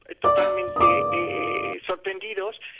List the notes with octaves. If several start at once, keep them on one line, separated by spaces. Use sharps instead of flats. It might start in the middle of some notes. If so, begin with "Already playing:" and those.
D5 D6
D#6
D5 D6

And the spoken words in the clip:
totalmente eh, sorprendidos.